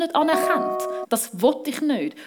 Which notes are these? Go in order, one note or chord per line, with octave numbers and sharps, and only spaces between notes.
E5
F#4
D#5